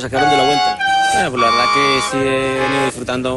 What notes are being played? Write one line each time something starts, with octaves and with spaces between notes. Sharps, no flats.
C#4 G#4 C#5 F#5
G5
G#3 A#4 C#6 D6
C4
C#4 D4 G#4 A4 C5 D5